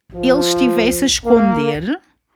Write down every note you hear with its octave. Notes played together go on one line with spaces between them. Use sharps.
F3
A#3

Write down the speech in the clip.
ele estivesse a esconder